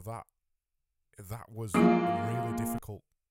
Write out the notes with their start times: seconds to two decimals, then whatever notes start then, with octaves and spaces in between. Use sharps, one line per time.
1.74 F3 F#3 G#3 A#3 E4 F4